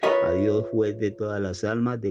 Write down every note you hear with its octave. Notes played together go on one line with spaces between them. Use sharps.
F4 A#4 B4 C#5 D#5 E5